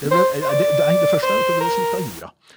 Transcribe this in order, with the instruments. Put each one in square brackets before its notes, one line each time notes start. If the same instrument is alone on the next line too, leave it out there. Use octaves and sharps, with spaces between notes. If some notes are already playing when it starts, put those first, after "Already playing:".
[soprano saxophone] C5
C5
D5
C5
A#4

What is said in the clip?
Det, ble, eh, det, det, det første er at du blir slukt av jorda.